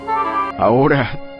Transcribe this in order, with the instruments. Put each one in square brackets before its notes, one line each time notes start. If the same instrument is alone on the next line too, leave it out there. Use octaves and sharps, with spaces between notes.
[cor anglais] A4
G4
E4
G4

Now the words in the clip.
Ahora